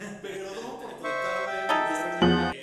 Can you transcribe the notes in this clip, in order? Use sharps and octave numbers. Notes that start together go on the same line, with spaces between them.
C5 E5 C#6
E5 G5
G#3 D#4 A4
E2 F3 F#5 G6 F#7